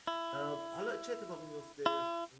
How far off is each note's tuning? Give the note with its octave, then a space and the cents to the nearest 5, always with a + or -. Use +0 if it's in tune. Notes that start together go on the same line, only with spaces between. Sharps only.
E4 +20
E4 +45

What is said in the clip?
حالا چه اتفاقی میفته